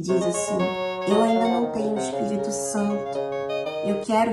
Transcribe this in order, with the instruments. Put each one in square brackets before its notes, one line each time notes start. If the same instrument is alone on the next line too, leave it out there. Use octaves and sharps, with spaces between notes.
[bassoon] C3 [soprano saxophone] C#5
[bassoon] G#3 [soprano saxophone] D#5
[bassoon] G#3 [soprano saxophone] C#5
[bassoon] G#3
[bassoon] F#3 [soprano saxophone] C#5
[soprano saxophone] C#5
[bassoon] F#3 [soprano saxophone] D#5
[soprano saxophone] F5
[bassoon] F#3
[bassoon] F3 [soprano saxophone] F#5
[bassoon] D#3
C#3
[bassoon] C3 [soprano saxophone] F#5
[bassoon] C#3 [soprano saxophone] F5
[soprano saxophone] A#4
G#4
D#5
C#5
F5
[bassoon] C#3 [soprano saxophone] D#5
[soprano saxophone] C#5
D#5
[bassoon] D#3 [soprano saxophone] D#5